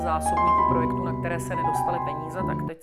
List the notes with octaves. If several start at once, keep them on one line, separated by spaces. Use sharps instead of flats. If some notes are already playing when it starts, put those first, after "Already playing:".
Already playing: D#2 D#5 G5
G#5
C6
C6
B5
C2 B2
B5
G#5
G5
G#5
C6
D2 D3 F3 B5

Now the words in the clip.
zásobníku projektů, na které se nedostaly peníze, tak teď